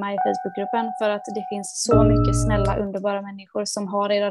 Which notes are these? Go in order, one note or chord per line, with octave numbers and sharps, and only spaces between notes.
F#5 G5
G#1 A#2 D4 G#4 D#5 E6